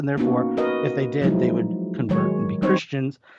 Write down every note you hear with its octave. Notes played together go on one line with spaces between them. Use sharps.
A#3 B3 C#4 D#4 F#4
F#4 A#4 B4 D#5
F3 F#3 G#3 D#4 E4
D#3 F#3 G#3 C#5
G3 C4 D#4 C5 C#5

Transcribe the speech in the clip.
And therefore, if they did, they would convert and be Christians.